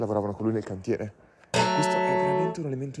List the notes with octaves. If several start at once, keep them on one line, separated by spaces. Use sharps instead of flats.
F#3 A3